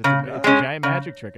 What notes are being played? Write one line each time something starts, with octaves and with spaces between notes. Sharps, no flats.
C#3
G#3 C#4
C#3